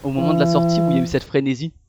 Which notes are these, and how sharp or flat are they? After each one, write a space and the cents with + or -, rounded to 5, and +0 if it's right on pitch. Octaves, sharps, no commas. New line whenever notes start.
E3 +40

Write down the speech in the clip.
au moment de la sortie où il y a eu cette frénésie,